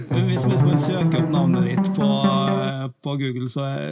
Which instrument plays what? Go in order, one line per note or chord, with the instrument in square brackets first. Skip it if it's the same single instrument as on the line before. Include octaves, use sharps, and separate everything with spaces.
[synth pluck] B2
C3
B2
C3
D3
D3
D#3
E3
D#3
E3
F3
F#3
G3
G#3
G3
G3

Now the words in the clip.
hvis, hvis, man søker opp navnet ditt på, på Google så,